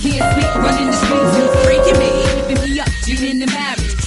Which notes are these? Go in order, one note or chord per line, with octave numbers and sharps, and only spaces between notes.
F#2 F5
D#5
F3 A#3 C#4 F#4
F5
F#2 D#5
C#5
F3 A#3 C#4 F#4
C5
C#5
F#2 C5
C#5
F3 A#3 C#4 F#4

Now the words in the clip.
Can't sleep, running the streets. You freaking me, keeping me up, in the marriage.